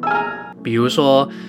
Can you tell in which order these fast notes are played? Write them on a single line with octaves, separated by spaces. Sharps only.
E6 G#5 F6 A#5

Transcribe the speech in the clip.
比如说，